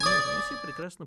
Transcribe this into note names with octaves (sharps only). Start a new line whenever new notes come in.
D5 G#5 D#6